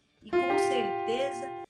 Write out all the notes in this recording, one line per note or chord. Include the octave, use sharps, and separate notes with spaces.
F4
G4